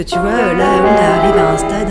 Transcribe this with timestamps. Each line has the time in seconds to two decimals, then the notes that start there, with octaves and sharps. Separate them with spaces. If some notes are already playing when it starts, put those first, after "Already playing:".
0.12 F#3 F4
0.36 B3
0.59 C#4 F#4
0.75 F#4
0.83 G#3 G4
1.07 E4 G4
1.23 G4
1.31 G3 G#4
1.39 G4
1.55 E3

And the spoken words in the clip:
tu vois, là, Aoun arrive à un stade